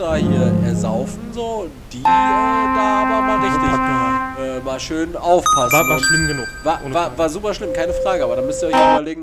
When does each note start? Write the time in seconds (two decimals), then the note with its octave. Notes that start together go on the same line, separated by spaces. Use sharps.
0.11 D2 G#2 F3 F#3
0.62 G#3
2.05 C4 A5
5.46 D#6
5.71 D7
6.03 G6
7.60 C5
8.73 G#3 B3 C4 D#4 G#5 A#5